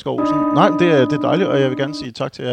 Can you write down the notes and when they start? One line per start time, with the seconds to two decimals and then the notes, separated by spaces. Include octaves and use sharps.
0.18 D4 D#4 D5 D#5 B5 D#6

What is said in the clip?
Skov Olsen. Nej, men det er, det er dejligt, og jeg vil gerne sige tak til jer